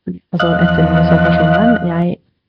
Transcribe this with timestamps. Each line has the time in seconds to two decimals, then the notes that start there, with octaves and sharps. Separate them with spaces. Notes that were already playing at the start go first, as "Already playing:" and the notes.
0.40 E2 F3 D#5 F5 F#6